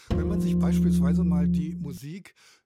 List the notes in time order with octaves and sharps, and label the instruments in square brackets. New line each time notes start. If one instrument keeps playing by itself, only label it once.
[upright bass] D#2 F3